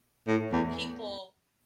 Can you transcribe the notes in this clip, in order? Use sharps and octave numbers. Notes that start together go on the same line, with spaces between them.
A2
E2